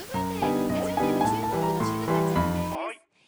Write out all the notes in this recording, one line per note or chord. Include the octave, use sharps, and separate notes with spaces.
F#2 A#5
D3 G3 B3 D#4 G#5
F#2 D#5
D3 G3 B3 D#4 G#5
G#5
A2 A5
A5
E3 G3
A#5
A2 C6
E3 G3 C6
F2 B5